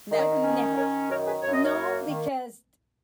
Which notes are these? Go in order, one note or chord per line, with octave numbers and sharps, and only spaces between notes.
D#3
C#4
D#3 A#4 C#5
F#2 A#4 C#5
G#4 B4
F#2 C#5
D#5
A#4 C#5
A#3
D#3